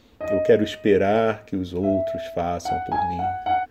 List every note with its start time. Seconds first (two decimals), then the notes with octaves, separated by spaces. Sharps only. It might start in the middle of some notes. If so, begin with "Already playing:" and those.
0.21 D#5
1.83 E5
2.65 F#5
2.92 G#5
3.19 F#5
3.46 F#5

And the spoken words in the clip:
Eu quero esperar que os outros façam por mim,